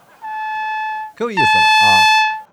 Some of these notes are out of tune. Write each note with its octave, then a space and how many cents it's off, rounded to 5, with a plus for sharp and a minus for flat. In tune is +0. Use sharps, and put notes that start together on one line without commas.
A5 -30
A5 -25